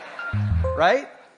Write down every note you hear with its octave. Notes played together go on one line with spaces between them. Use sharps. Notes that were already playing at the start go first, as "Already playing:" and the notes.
F6
G#2
E2
C5